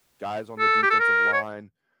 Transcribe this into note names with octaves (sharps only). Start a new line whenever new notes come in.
A4
G4
A4
A#4
C#5